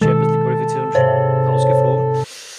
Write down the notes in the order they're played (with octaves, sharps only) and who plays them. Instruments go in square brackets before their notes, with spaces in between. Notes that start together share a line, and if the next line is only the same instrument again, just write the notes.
[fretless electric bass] B2 D#3 G#3 [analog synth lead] A4
[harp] G#2 C3 [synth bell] C5 C#5